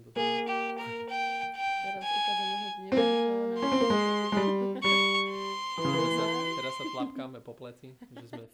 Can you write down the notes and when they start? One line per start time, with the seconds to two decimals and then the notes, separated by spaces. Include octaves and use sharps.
0.16 A#3 G#4
0.48 G4
0.78 A#4
1.10 G5
1.56 G5
2.03 G#5
2.92 C4
2.96 A#3 G#5
3.59 C#4 C6
3.72 C4
3.81 A#3
3.90 G#3
4.32 G#3
4.37 G3
4.84 G3 C#6
5.31 C6
5.77 E3
5.85 C#3
5.93 E3